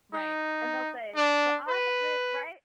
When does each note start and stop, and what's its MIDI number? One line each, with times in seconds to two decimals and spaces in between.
0.14 0.92 63
1.16 1.57 62
1.68 2.40 71